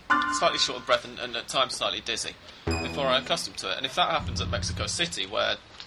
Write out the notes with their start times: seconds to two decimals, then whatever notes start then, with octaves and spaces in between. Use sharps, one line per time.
0.10 C6 D6 F6 F#6 A6
2.67 E2 D#7
4.19 D#1 G#1 F2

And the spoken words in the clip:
slightly short of breath and, and at times slightly dizzy before I accustomed to it. And if that happens at Mexico City, where